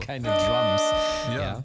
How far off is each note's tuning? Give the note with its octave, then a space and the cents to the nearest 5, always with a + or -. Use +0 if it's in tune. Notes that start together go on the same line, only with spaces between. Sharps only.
D4 +10 D#5 +0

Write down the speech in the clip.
keine Drums? Ja, Ja.